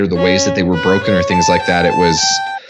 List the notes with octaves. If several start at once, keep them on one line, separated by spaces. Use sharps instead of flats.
C#4
B4
C#5
A5
G5
A5
G5